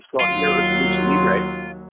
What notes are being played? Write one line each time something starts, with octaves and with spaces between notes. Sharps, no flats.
D#2 F#3 F4